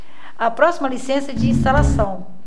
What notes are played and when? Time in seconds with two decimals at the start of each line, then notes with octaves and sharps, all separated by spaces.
1.36 F#1 B1
1.50 C#2
1.75 C#2 C#3
1.90 F2